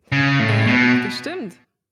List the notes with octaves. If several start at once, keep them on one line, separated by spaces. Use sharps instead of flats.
C#3
A2
B2